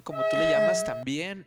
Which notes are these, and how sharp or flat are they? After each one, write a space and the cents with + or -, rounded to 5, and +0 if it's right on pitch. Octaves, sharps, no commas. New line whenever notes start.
G#4 +0 E5 -40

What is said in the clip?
como tú le Ajá. llamas también,